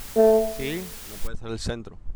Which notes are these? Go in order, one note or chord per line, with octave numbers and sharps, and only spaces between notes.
A3